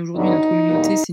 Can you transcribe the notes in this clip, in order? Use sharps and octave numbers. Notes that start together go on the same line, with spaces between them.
G2 D3 F#3 B3 D#4
E2 B2 G3 A#3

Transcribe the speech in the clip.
aujourd'hui. Notre communauté, c'est